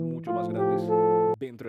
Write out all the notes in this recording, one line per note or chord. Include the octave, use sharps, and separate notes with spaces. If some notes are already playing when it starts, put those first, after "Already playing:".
Already playing: E3
A2 F3 F4
G4
A4